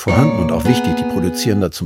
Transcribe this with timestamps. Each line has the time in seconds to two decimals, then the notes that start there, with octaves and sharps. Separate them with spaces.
0.08 A#2 A#3 C#5 D5
0.65 B3 G#4